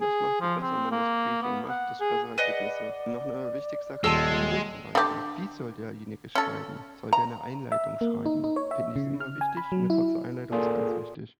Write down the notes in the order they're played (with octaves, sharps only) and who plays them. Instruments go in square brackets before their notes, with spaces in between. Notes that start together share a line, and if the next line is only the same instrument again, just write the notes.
[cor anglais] G#4
F3
C4
A#3
B3
F#5
G#4
[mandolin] B4 D#5 F#5 [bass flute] D5
[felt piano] D#1 [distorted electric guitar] G#3 [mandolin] F4 A5 E6
[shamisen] D3 G4
C#4 A4
A#5
[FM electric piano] E5
A#3
D#4
D#4
C#5
E5
C#3
F6
G#5
B5
F#3
E4
[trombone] A#2 [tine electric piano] F4 G#4 A4